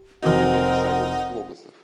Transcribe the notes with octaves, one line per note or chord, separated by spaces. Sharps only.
F1 C4 D#4 F#4 A#4 D#5 F#5